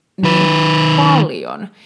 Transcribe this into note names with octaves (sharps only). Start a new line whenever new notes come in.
D#3 B4